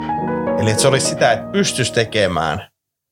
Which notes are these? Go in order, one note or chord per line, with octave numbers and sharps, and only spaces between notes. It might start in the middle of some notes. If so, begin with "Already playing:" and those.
Already playing: D#2 A#5
G#5
D#3 F#3 A#3
B4
D#2 C#5
D#3 F#3 A#3
A#1 D#5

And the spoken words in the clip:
Eli että se olisi sitä, että pystyisi tekemään,